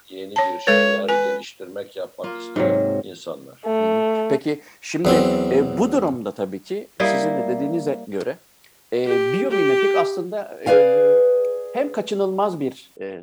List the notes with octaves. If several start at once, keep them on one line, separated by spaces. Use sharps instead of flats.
C#5 A5
G#3 A4 B4 C#5
B4 G#5
A#3 F4
G#2 C3 F#3
A3
E2 F#3 C4
G3 A#3 E4 D#5
G4
G4
G#4 B4 D5 F5 G#5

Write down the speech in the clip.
yeni bir şeyler geliştirmek, yapmak isteyen insanlar. Peki şimdi e, bu durumda tabii ki sizin de dediğinize göre e, biyomimetik aslında e, hem kaçınılmaz bir e,